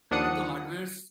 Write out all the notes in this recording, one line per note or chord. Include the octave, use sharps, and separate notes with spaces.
D#2 F3 D4 F#5 D#6 C#7